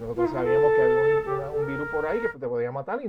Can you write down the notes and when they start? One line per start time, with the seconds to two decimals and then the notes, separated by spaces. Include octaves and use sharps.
0.16 F4
0.26 D#4
0.34 F4
0.44 A4
1.26 G4
1.53 A4
1.62 A#4